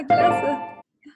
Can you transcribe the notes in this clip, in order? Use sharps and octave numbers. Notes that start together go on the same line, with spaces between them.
F5
D5
A5